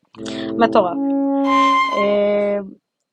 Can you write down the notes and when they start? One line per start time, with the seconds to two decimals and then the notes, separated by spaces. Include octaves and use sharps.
0.17 C2 A2
0.91 C#4
1.47 C6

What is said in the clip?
מטורף. אה,